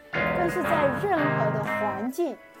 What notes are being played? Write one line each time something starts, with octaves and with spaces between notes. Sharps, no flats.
B1 E2 G#3 C#4 F4 F5
G#3
D2 G2 C#3 F3 F#3 G#3
G#2 C3 D#3 G#3 A#3
G#2 C4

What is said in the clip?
更是在任何的环境，